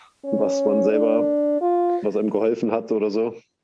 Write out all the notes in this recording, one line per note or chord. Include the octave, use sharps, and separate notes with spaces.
C#4
D4
F4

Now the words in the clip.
was man selber, was einem geholfen hat oder so.